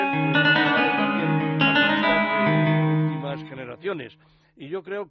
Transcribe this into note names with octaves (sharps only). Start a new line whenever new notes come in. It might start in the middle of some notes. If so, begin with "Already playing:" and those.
Already playing: C#4
D#3
D#3 D4
D4
B3 D#4
D4
B3 C#4
G#3
D#3
D#3
G#3 C#4
D4
G#3
D#4
G#3 E4
G#3
D#3
D#3